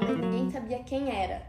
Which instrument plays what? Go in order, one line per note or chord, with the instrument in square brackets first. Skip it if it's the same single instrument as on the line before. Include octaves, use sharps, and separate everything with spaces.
[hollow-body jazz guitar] G3
C4
E3
F#3